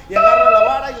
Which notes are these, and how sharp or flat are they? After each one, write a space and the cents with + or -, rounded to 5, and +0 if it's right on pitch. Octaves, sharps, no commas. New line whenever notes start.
E5 -20